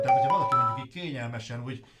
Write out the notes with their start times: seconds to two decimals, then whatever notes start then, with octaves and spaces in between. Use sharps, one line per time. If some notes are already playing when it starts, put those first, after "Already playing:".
Already playing: C#5
0.08 G5
0.30 B5
0.52 E6